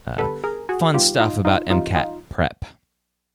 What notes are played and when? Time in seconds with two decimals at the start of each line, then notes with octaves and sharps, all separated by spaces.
0.18 D3 G3 B3 A4 B4
0.44 G#4 A#4
0.69 F#4 G#4
0.94 D#3 G3 B3 F4 G4
1.20 D#4 F4
1.45 D#4 F4
1.70 E3 G3 C4 D#4 F4
1.95 D#4 F4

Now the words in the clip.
uh, fun stuff about MCAT prep.